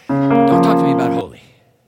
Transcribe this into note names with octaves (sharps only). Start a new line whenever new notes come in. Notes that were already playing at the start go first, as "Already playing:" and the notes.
C#3
A#3
F3